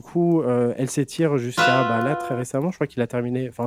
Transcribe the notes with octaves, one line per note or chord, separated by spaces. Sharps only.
F4 F#4 B4 E5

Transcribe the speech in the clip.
coup, euh, elle s'étire jusqu'à bah, là, très récemment, je crois qu'il a terminé, enfin,